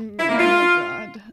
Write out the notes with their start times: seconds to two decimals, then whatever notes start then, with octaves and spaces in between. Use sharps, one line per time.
0.19 E4
0.29 A#3
0.39 F4